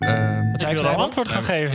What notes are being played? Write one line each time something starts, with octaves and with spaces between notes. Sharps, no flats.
G#1 F#5 A6